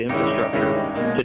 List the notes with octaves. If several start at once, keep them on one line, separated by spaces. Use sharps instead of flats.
G2 D#3 G#3 C#4 D#4 E4 G4
G2 D#3 G#3 C#4 E4
B2 G#3 A#3 D#4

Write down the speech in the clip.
infrastructure to